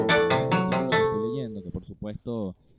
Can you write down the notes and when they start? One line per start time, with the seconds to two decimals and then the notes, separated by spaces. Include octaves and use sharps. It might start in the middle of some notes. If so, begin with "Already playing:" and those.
Already playing: A2
0.09 A3 D5 F#5
0.30 C3
0.52 F#3
0.72 C3
0.92 A3